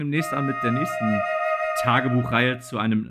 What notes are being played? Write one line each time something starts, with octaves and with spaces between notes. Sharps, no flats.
D#5 F5 D#6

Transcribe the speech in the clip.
demnächst an mit der nächsten Tagebuchreihe zu einem